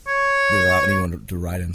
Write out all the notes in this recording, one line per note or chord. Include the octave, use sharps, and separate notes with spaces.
C#5